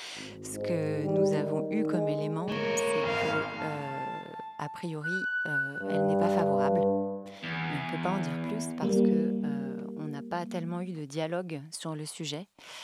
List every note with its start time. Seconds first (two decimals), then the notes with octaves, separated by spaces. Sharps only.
0.15 G#1
0.51 G#2
1.03 G3
1.33 D#3
1.91 G#3
2.49 A3 A#4 C#5
3.03 G#1 F5
3.58 A5
5.04 F#6
5.78 G2
7.43 E2
8.82 G3 A#3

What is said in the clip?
Ce que nous avons eu comme élément, c'est que, euh, a priori, elle n'est pas favorable mais on ne peut pas en dire plus parce que euh, on n'a pas tellement eu de dialogue sur le sujet